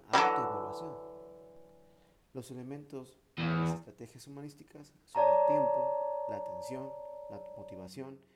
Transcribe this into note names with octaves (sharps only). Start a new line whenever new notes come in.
D3 E3 F#3 G3
E2
C#5 D5 A5 A#5